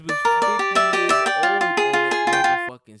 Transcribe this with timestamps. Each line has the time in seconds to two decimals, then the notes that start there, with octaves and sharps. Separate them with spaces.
0.09 D5
0.25 A#4
0.42 D5
0.59 G4
0.75 D5 E5
0.93 G4 D#5
1.09 D5 E5
1.26 D5 G5
1.43 F4
1.61 F4
1.77 G#4
1.93 F4
2.11 G#4 G#5
2.27 F4
2.33 G5
2.44 F4